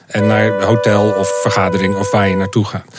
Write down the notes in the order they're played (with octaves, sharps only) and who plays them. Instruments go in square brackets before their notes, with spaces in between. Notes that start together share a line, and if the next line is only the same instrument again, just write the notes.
[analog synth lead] B4 [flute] D5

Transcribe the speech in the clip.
Ja. En naar hotel of vergadering of waar je naartoe gaat.